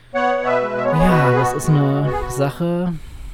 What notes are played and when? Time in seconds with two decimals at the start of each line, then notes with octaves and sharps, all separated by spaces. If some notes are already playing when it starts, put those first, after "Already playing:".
0.15 B3 C#5 F#5
0.38 B2
0.46 B4 E5
0.62 G#3
0.78 E5
0.85 B3 C#5
0.92 B4
0.99 G#4 C#5
1.09 B2 F#4 B4
1.33 B3 G#4
1.40 F#4
1.56 G#3
1.72 F#4
1.79 B3
2.03 B3 F#4
2.12 G#4
2.20 F#4
2.27 B2